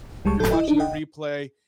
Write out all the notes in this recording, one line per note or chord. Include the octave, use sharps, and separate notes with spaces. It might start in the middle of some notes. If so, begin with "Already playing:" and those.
C#2 G3 G#3 A5 C#6
G1 A2 F#3 A4 G6
E4 D#5
D4 D#4
D#5 F#5 G5